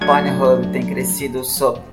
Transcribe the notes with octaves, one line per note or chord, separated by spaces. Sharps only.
F#3 A3 D4 G#6